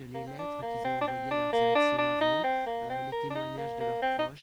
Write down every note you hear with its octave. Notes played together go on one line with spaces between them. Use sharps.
A#3
C4
D4
A#3
C4
D4
C4
D4
A#3
D4
D4
D#4
C4
A#3
C4
A#4
D4
D#4
A#3
A#3
C4
D#4